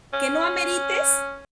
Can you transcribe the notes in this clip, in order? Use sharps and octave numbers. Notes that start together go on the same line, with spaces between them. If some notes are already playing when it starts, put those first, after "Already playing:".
C#4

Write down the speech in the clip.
que no amerites